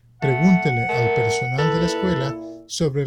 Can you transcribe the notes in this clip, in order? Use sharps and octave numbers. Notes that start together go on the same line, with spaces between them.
A3 F#5
A3 A#4
A#2 E4 A4 B4 A5